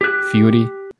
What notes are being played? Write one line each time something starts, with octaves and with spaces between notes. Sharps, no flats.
G4 F#6